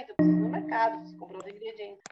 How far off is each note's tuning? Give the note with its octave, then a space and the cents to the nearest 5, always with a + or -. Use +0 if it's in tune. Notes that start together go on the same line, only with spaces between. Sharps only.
F3 +0 D#4 -30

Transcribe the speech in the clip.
Então, precisa ir no mercado, precisa comprar os ingredientes.